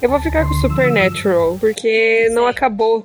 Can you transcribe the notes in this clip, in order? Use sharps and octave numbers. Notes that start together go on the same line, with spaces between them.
D2 A5
D3 C6
F3 E6
G2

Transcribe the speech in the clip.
Eu vou ficar com Supernatural, porque não acabou.